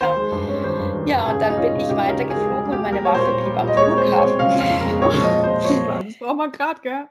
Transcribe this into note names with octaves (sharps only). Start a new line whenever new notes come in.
D#3 C5
G#3
G2
C#4
D#3 C5
G2
D#3
G2
C#3 G#4
G#3
D#4
C#4 F4
C#3
C#3 G4
C#4 A#4
C#3
G#4
G#3
G3 G#4
A#3
G4
A#3
A#4
G3
C#5
A#2 C5
A#2
G3
A#2
D#5
G#3 C#5
C4
C5
G#3
C#5
C4
C#3 F5
F2
F5
F2
A#4
G#3
A#2 C#5
F3
D#5
C4
C5
A#2
F3 C#5
C4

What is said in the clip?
haben. Ja, und dann bin ich weitergeflogen und meine Waffe blieb am Flughafen. Oh, super, das braucht man gerade, gell?